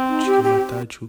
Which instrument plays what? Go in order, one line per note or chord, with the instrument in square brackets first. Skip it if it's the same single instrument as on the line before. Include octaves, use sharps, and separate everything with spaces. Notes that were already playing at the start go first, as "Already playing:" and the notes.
Already playing: [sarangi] C4
[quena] D#4
G4
G4